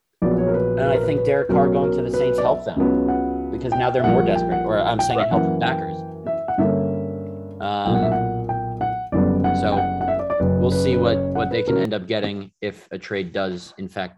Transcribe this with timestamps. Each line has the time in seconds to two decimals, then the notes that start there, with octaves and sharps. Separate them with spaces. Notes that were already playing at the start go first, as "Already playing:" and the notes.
0.22 A#1 A#2 F#3 B3 D5
0.38 C#5
0.47 A#4
0.54 B4
0.85 B4
0.95 A#4
1.03 B4
1.18 B4
1.49 B1 B2 F#3 C#4 A#4
1.82 A#4
2.14 B4
2.38 D5
2.45 E5
2.76 C#2 C#3 F#3 B3
3.08 F#5
3.72 G5
3.99 E5
4.04 A#1 A#2 G3 A#3 F#5
4.36 G5
4.52 F#5
4.99 G5
5.10 F#5
5.20 E5
5.31 F#2 E3 A#3 F#5
5.63 G5
6.27 E5
6.48 F#5
6.58 G2 D3 A#3 C#4 E5
7.85 B1 A#2 A#3 G5
7.94 F#5
8.02 E5
8.12 F#5
8.49 G5
8.81 F#5
9.12 F#1 F#2 D3 G3 B3 D5
9.44 F#5
9.72 G5
9.77 F#5
10.01 F#5
10.08 E5
10.19 D5
10.30 D5
10.40 F#1 F#2 C#3 B4
10.72 B4
10.93 B4
11.04 C#5
11.35 F#5
11.51 B4
11.68 C#3 F#3 A#4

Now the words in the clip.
And I think Derek Carr going to the Saints helped them because now they're more desperate, or I'm saying right. it helped the Packers. Um, so we'll see what what they can end up getting if a trade does in fact